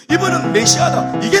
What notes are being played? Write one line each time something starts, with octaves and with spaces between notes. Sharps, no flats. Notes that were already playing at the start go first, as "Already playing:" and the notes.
C2
C3
E3
C2
C2
C3
E3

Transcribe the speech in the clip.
이분은 메시아다. 이게